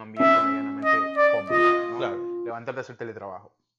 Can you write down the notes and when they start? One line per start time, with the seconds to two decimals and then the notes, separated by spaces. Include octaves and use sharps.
0.20 C#4 E5
0.85 D#5
1.17 D5
1.50 F4 D#5